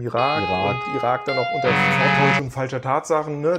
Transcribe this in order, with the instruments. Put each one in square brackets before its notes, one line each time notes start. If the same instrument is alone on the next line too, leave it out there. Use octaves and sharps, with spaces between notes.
[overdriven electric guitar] G#4
F5
[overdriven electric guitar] G2 B3 [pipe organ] C#3 F#3
[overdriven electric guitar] A3 G#5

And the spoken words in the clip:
Irak, Irak. und Irak dann auch unter Vortäuschung falscher Tatsachen, ne?